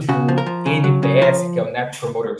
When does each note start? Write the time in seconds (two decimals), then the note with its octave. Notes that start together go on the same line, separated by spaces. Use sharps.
0.09 C#3 F#4
0.28 F3
0.38 A#4
0.46 F3
0.66 C#3
0.84 F#3
1.03 C#3
1.22 F3 A#4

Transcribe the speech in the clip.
do NPS, que é o Net Promoter